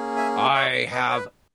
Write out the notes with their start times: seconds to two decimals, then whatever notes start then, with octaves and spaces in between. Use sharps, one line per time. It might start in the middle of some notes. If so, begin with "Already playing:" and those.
Already playing: A#3 C#4 G#4
0.16 E5 G#5
0.54 C#5 E5
0.91 B4 D#5
1.10 C#5
1.16 B4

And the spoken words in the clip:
I have